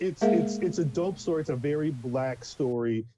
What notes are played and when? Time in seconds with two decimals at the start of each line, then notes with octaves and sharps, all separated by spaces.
0.21 G#3 A#3 G#4 A#4 E5 F5